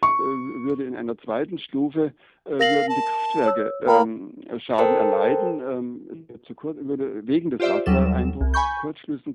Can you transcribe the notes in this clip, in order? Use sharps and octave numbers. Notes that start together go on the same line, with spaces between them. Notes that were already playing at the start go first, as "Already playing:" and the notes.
C#6
A#4 F5 A#6 F#7
A5
C#5 E6
A#3 A#4 G5 B5
A4 A#4 C5 G5 A5
F4 G4 C5 D5 E5
D#2 F#3 G3 A4 E7
C2
G#5 B5 C#6 G6